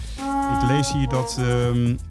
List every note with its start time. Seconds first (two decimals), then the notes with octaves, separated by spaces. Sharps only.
0.20 C#4
1.07 A#3
1.36 F#4